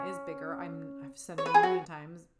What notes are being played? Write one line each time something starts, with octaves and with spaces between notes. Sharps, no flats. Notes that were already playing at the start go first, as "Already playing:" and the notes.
Already playing: C#4
C#5
B4
G#4
F#4